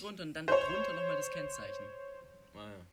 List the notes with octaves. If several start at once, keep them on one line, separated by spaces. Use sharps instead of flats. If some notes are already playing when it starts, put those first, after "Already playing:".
C5 C#5